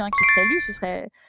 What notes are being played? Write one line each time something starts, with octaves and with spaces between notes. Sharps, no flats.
C#6
C7
D7
A6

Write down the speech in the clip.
hein, qui serait élue, ce serait